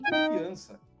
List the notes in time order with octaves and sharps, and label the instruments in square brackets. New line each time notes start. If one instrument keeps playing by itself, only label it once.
[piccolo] G#5
[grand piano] D#4 [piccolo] G5